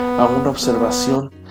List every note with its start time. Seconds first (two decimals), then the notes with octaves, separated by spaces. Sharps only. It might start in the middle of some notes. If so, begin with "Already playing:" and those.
Already playing: B3
0.57 B3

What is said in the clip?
a una observación